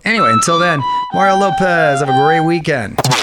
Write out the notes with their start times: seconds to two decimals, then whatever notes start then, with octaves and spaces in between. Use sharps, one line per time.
0.18 E6
0.49 D6
0.81 B5
1.13 G5
1.76 F5
2.08 G5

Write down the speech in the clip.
Anyway, until then, Mario Lopez, have a great weekend.